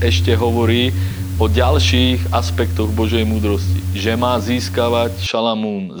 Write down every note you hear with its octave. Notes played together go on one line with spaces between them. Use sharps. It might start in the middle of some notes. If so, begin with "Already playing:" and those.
Already playing: F2
F#2
G2
F#2
F#2
E2
F2
F#2